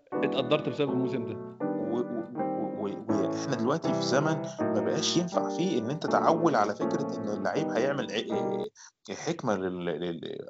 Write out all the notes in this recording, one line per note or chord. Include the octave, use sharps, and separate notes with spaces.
E3 G#3 B3 D4 F#4
B2 F#3 A3
D#3 G3 B3 D4
D#3 G3 C4
A2 E3 A3 C#4
C3 E3 G3
A2 F#3 A#3 D#4
G3 A#3 D4 G4
A#2 F#3 A3 D4
A#2 F3 A3 C#4
D#3 G3 B3 D#4
B2 G3 A#3 D#4